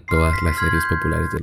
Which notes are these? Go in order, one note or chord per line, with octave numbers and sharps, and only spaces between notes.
C6 F6 C7
B6
B6
C6 F6 G#6
G6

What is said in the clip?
todas las series populares del